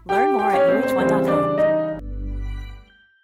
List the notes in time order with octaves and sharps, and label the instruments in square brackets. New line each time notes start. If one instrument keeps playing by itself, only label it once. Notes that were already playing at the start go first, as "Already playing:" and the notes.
[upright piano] G4 G5
G4 G5
C#4 C#5
C4 C5
C4 C5
C#3 E3 G3 C4 C5
D4 D5
D#4 D#5